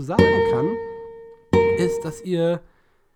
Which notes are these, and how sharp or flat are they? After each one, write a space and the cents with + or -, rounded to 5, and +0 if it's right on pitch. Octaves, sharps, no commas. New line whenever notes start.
A#4 -30
A#4 -15